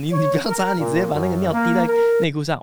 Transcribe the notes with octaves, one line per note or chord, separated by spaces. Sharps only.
C#5
A#4
A#2
F#2
A#3
A#4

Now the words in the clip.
你你不要擦，你直接把那个尿滴在内裤上。